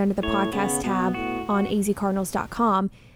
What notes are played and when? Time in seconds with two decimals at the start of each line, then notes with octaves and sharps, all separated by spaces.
0.23 A2 C#5
0.53 C#3 B3
0.84 B2 B3
1.14 A2 F#4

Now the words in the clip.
under the podcast tab on azcardinals.com,